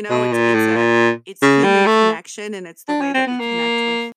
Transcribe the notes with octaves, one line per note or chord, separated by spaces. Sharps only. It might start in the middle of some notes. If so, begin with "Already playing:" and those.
B2
A#2
A2
A#2
C#3
G3
A3
D4
C#4
C4
B3
A#3